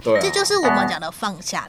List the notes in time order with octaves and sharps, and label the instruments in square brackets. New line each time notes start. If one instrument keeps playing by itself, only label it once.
[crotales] A#6
[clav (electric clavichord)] E2 B2 B3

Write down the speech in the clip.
对啊，这就是我们讲的放下。